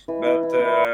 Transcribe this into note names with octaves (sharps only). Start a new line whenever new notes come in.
E3
E3
E4
E4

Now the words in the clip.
bet